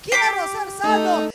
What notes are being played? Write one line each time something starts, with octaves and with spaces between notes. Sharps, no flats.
G4 D6 B6 C7
A3 D#4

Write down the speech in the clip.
Quiero ser sano.